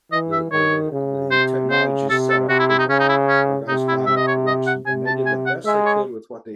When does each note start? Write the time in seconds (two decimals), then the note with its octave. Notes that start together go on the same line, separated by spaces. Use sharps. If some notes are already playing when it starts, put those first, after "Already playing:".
0.12 E3 D#5
0.32 E5
0.52 D#3 C#5
0.92 C#3
1.31 C3 C5
1.70 C#3 C5
2.10 C3 A4
2.30 A4
2.49 C3 F#4
2.59 E4
2.70 E4
2.79 D#4
2.88 C#3 C#4
3.00 D#4
3.09 E4
3.29 C#4
3.68 C3 D#4
3.88 E4
4.06 C3 E5
4.17 D#5
4.27 C#5
4.47 D#5
4.67 F#5
4.86 C3 G#5
5.06 A5
5.26 G#5
5.46 F#5
5.65 G#3 E5
5.86 C#5